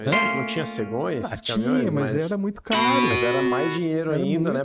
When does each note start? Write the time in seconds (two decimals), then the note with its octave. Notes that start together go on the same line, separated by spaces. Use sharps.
0.12 A3 A#3 C#4 F4 C6
2.73 F#4 B5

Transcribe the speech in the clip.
Esse, não tinha cegonha esses ah, caminhões? Tinha, mas, mas, era muito caro. Mas era mais dinheiro era ainda, né?